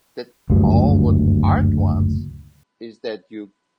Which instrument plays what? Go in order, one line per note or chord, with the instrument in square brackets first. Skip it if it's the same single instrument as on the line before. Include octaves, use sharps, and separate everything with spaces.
[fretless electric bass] F#1 D2 G2